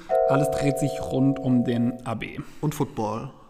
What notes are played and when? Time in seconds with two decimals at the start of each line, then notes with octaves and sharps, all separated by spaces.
0.09 A#4 C5 E5 F#5